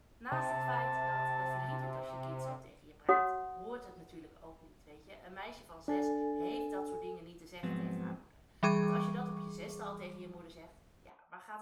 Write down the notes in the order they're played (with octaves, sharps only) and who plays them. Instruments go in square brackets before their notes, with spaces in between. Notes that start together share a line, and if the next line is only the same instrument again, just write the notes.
[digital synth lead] C3 [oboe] A5
[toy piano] F#4 C#5 F#5 D#6
[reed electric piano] D4 [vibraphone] A4 G#5
[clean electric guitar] G#2 F3 F#3 B3 C4
[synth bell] E3 G3 G#4 C#6 D6